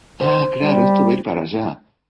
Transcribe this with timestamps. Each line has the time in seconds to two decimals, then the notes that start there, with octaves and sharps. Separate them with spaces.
0.21 C5
0.62 G3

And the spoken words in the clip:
ah, claro, esto va a ir para allá.